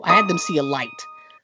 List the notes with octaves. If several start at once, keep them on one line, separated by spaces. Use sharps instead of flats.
D#6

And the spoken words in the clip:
I had them see a light